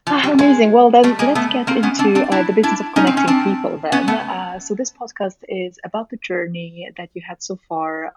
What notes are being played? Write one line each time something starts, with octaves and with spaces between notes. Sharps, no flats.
F3
G3
G#3
G3 A3
G#3 A#3
A3 B3
A#3 C4
B3 C#4
C4 D4
C4 D4
D4 E4
D4 E4
C#4 D#4
C4
C#4
C4 D4
B3 C#4
A3 B3